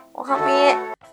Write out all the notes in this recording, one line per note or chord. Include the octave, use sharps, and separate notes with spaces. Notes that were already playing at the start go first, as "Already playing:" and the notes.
A3 F#4 A4 B5
A5
B4
C#5